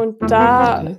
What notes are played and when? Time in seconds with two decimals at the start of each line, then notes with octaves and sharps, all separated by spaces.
0.21 F2 C3 F3 G#3 A3
0.39 B3
0.58 C4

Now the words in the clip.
Und da okay.